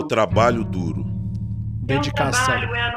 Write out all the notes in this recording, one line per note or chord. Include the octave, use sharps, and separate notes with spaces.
D1 G2 E3 F#3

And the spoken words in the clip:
o trabalho duro. Dedicação. É o trabalho, é, a